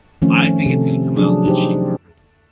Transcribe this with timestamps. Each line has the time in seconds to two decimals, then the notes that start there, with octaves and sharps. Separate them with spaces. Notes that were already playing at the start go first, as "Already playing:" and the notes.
0.22 D#3 F3 A3 C4 C#4
0.66 C3 C4 A4
1.16 F3 F#3 D4 G#4
1.46 D#4 G4 C5